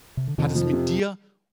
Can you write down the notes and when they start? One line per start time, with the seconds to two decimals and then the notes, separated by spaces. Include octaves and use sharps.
0.17 C3
0.28 D3
0.38 F2 C3 D#3
0.55 F3
0.73 C3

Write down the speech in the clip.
hat es mit dir